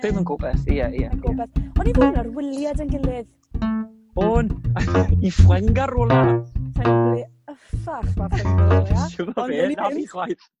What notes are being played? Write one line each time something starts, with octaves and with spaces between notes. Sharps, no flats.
F3
D#3
C#3
A#3
C4
C#4
C#4
C4
C#4
D#4
C#4
C4
C#4
C#4
C#4
C4
C#4
A#3
A3
F#3
F3
D#3
C#3
A#2
F#2
F2
F#2
F2
F#2
F#2
A#2
C3
A#2
C3
A2
A#2
A2
F#2
F2
A2
F#2
F2
F#2
F2